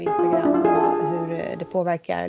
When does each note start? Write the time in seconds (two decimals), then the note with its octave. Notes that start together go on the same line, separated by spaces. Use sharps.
0.06 G#4
0.19 F4
0.33 E4
0.45 D4
0.54 F4
0.65 G#4
0.75 A4
0.84 G#4
0.94 G#4